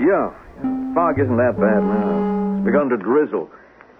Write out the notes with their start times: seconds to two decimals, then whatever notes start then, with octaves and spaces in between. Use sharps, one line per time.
0.64 C4
1.17 G#2
1.58 G3 G#4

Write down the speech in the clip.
Yeah, yeah. The fog isn't that bad now. It's begun to drizzle.